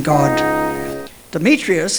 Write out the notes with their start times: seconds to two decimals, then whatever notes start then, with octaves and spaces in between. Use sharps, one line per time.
0.10 C#2 D#4 F#5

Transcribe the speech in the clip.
God. Demetrius